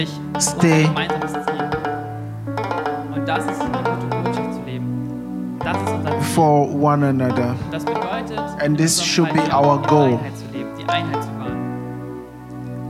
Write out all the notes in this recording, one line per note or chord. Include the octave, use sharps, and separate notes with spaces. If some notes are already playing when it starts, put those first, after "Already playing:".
D4
D4
C4
D4
C4
A3
D#3
D#3
D3
D#3
D3
D#3
D3
A3
G3
F3
D#3
D3
D#3
D#3
D4
C4
A#3
A3
A#3
A3
F3
G3
A3
A3
A#3
C4
A#3
A#3
A3
A#3
C4
D4
D#4
D4
D#4
F4
D#4
F4
A4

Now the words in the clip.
stay- das ist die gute Botschaft zu leben. Das ist unser Ziel. for one another. Das bedeutet, And this should be our goal. Einheit zu leben, die Einheit zu wahren.